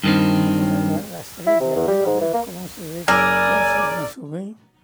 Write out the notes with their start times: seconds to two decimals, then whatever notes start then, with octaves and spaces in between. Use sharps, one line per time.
0.04 G2 D#3 C4
1.46 E4
1.60 C3
1.76 E2
1.88 G3
2.06 G#2
2.21 E3
2.33 A#3
3.08 F#1 A#4 D5 G#5 E6